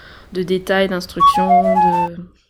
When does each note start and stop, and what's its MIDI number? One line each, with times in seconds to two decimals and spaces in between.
1.20 1.29 85
1.34 1.48 80
1.48 1.60 77
1.63 1.73 76
1.75 1.89 80
1.92 2.05 81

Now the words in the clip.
de détails, d'instructions, de...